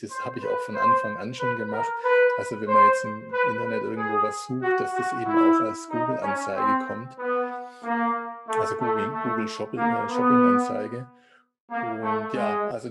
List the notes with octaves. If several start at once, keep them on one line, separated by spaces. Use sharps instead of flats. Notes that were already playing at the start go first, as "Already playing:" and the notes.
C5
B4
C5
B4
A#4
B4
C5
B4
B4
G#4
F#4
F#4
E4
D#4
C#4
C4
B3
A#3
A3
A3
A3
A#3
B3
A#3
A3
G#3